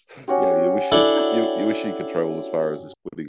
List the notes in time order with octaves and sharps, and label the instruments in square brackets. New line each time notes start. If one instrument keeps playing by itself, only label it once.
[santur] C#4 F#4 G4
[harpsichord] D4 E4 A4